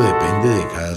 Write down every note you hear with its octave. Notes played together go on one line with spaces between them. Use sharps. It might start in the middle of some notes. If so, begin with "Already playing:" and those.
Already playing: A2 G#3 F#4 A4